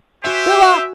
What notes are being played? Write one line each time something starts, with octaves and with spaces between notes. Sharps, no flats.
F#4 G4 C5 E5 F#5 G#5